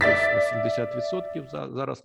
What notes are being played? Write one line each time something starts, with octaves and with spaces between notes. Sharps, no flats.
D5 E5 A6 B6